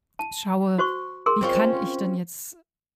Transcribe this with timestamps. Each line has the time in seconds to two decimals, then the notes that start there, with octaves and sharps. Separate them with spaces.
0.19 A5
0.78 F#4 C5 C#6
1.26 G#4 A#4 C6
1.41 C4 C#4 F4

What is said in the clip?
schaue, wie kann ich denn jetzt